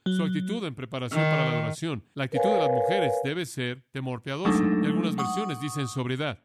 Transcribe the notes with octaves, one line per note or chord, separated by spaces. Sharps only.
F#3
D#3
A#4 B4 C#5 F5 G#5
F#3 G#3 A3 D4 D#4 A4
F#5 C#6 D#6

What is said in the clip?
Su actitud en preparación para la adoración. La actitud de las mujeres debe ser temor piadoso. Y algunas versiones dicen sobriedad.